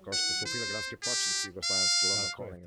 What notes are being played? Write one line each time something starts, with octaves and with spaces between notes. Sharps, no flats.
F#5
C5
G4
F5